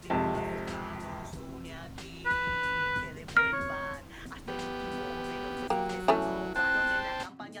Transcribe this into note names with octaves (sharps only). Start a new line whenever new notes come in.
G#1 F2 C3 A5
B4
A#4 F6
C#5
B3 G4
F#3 A#3 G4
E3 A3 C#4
C5 G5 A5 F#6